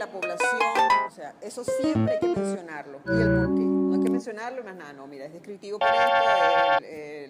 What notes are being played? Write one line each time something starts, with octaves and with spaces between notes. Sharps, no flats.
D#5
B4 F#5
G#5 C6
G4 C5 A5
C3 G#3 C4 B5
C5
D#4
A2
D#5
F4
G3
D2 C3 F#3 E4 C#5 F#6
G3 C#4 F#4
C#5 F5 G5 A5